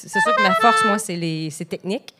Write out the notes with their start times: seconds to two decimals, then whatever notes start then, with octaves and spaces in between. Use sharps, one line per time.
0.15 A5
0.26 D#5
0.38 C5
0.49 E5
0.60 A4